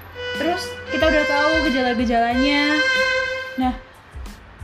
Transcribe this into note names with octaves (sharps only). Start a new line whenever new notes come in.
B4
C5
C5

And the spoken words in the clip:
terus kita udah tahu gejala-gejalanya nah